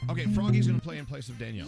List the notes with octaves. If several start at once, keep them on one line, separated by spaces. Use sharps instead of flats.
B2
G#3
B2